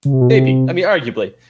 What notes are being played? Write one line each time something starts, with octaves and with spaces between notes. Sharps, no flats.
C#3
C3
B2
C3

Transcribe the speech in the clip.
maybe. I mean, arguably.